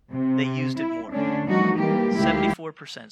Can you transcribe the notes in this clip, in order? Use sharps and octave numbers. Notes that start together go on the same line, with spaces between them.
C3
E4
D3 A3 C#4 D4
E3 F3 G3 A3 D#4 F#4
E3 G3 G#3 A#3 G4
D2 D#3 G#3 E4 G4 F5